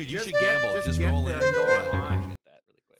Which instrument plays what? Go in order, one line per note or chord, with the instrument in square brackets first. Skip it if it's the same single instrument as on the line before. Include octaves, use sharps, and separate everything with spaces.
[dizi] D5
[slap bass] E2
[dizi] C5
B4
C5
[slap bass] F#2
F#2